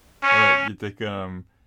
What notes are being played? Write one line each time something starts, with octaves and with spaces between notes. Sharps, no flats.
C#4